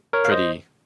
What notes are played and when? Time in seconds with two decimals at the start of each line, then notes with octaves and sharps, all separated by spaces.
0.13 A#4 C#5
0.25 F5
0.31 C5 D#5